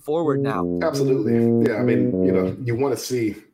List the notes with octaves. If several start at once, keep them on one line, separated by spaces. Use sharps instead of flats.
C#3
F2
C#3
A#2
B2
F#2